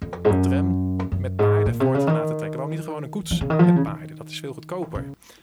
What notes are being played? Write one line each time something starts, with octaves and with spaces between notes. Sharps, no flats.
F2
G#2
F#2
F#2
G#2
A#2
C3
C#3
D#3
F3
C#3
D#3
F3
C#3
D#3
C#3